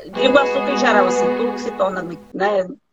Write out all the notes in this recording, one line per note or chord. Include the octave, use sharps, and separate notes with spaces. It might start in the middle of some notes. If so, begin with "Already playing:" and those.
G#3 B3 F#4 G#4